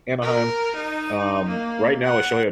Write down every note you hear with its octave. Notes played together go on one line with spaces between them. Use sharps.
A#4
D#4
A#3
F#5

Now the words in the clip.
Anaheim. Um, right now with Shohei